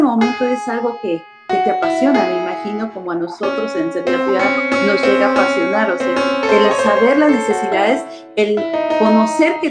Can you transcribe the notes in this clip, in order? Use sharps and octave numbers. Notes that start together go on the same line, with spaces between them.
G#4
F#4
E4
G#4
C#4
C4
C#4
C#4
C4
C#4
C4
C#4
A4
C5
D#5
C#5
C5
C#5
C5
A4
F#4
E4
E4
D#4
D#4
D#4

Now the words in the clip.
momento es algo que que te apasiona, me imagino, como a nosotros en seguridad privada nos llega a apasionar, o sea, el saber las necesidades, el conocer que